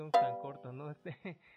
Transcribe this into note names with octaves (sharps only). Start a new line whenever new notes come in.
G3 B3 F5